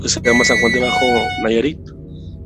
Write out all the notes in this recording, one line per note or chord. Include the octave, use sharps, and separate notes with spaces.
B6 C#7
F#5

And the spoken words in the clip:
que se llama San Juan de Bajo, Nayarit.